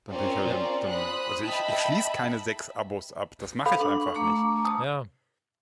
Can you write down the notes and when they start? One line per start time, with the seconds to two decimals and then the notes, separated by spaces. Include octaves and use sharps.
0.10 C4 C#4 F4 A#4 C5 D5
0.87 C5 B5 D#6 F#6
1.44 D#5 E5 G5 A5 B5
3.66 A4 F5 B5
3.81 D4
4.01 C#6
4.15 A3 A#5 D6
4.65 A5 D#6